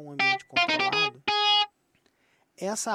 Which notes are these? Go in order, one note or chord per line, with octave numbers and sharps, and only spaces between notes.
G4
F4
D#4
G4
G#4
G#4